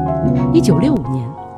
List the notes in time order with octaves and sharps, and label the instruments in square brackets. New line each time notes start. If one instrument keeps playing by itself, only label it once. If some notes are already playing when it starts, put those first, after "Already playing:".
Already playing: [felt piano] D#2 C#3 F#3 F#5 G#5
E5
C#2 B2 F#3 B3